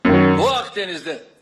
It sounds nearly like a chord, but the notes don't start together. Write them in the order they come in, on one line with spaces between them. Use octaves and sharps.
F#2 D#3 F#3